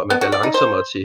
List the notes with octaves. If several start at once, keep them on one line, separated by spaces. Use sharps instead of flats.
B3
F#4
D5
D#4
C5